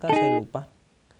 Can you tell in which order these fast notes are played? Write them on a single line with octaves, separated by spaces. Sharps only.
A4 D#4 G#4